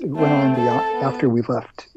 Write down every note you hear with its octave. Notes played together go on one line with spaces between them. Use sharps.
A3 C4
A4
B3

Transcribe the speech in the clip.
It went on beyond after we left.